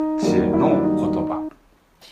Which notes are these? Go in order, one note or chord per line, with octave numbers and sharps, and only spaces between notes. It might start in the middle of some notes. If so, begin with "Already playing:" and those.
Already playing: D#4
G2 D#3 F#3 A#3
E4
D4
D#4